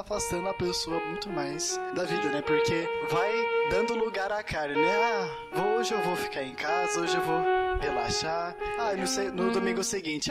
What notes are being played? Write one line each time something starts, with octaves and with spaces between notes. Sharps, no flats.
A#4
G#4
F4
F#4
G#4
A#4
A#4
A#4
F#4
G#4
G#4
F#4
F#4
G#4
G#4
C4
A#3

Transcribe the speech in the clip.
afastando a pessoa muito mais da vida, Sim. né? Porque vai dando lugar à carne, né? Ah, hoje eu vou ficar em casa, hoje eu vou relaxar. Ah, no, no, domingo seguinte,